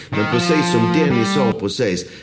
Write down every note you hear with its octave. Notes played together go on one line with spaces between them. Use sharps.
D#3
F3
G3